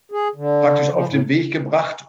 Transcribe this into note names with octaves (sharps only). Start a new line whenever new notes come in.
G#4
D3
F3
A2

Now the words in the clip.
praktisch auf den Weg gebracht.